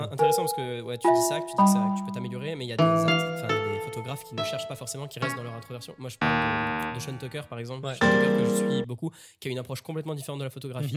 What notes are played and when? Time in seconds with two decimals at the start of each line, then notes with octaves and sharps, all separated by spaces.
0.19 A#4 B4 G#5
1.04 F4 E5 G#5
1.58 G3 G5 B5
2.79 E3
3.08 F5
3.49 A4
4.38 E5
5.22 C#4
6.21 D#2
8.01 E3 G3 A#3 C4 D4 G#4 A#4 A6